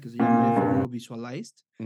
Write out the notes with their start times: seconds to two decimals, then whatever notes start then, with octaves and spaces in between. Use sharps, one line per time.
0.20 A#2
0.56 G2